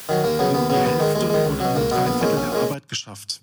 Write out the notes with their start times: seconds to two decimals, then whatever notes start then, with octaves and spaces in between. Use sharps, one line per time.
0.09 D#3 F#3
0.24 D#2 A#3
0.39 C#3 F#3 B3
0.54 D#2 B3
0.70 C#3 F#3 B3
0.85 D#2 B3
1.00 D#3 G#3
1.15 D#2 G#3
1.30 D#3 G#3
1.45 C#2
1.60 B2 F#3
1.75 C#2 A#3
1.91 B2 F#3 B3
2.06 A#1 B3
2.21 A#2 G#3 C#4
2.37 A#1 C#4
2.52 A#2 G#3